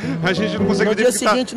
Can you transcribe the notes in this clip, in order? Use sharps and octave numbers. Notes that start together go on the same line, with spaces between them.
E3
B3
F3 D#4 C#5
F3 G3 G#3 B3